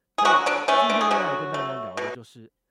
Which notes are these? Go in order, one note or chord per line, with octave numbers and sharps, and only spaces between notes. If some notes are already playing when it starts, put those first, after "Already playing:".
G#4
D3 F#3 F#4
D3 D4
A3 C#4
D3 D4
G#4
D3 F#3 F#4
A3
B2